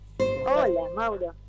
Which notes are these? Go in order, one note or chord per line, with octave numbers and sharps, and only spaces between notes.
C5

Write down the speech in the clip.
¿Cómo estás? Hola, Mauro.